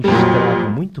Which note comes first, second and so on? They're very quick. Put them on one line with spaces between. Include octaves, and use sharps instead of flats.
G3 F2 A#2 F#3